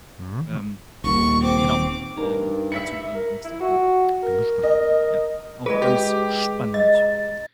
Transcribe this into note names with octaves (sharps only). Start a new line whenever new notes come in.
D#1 D#2 C#6
C4 D6
G2 D#4 A#4
E4 E5 B6 C#7
A#4
E4
F#4
A#4
D#5
G#3 G#4 B4 D5
G4
D#5 A6
A#5